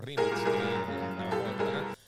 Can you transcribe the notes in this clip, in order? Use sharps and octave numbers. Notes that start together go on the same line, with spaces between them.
C2 G#4 A#4
A#2 G3
C2 G#4 A#4
A#2 G3
F#2
C#3 F#3
F#2
C#3 F#3
C2 G4 A4
B2 G3
C2 G#4 A#4
B2 G3